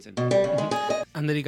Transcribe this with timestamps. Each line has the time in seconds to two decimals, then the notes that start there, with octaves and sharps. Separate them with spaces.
0.17 B2
0.31 G3
0.44 C#3
0.58 G#3
0.71 G#4
0.90 D#5